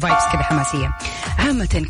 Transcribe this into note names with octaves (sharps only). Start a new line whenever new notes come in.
F5 F#5 A5 C#6 D6 F6